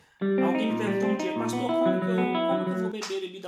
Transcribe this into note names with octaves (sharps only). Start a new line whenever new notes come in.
G3
C4
D#4
A#2
G3
C4
D#4
A#2
B3
E4
F#3
F#3
B3
E4
F#3
F#3